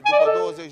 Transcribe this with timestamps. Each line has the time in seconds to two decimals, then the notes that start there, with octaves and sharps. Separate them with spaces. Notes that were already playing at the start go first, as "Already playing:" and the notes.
0.06 G#5
0.12 D5
0.19 D#5
0.25 A4